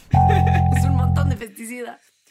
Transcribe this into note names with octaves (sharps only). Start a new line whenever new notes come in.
F1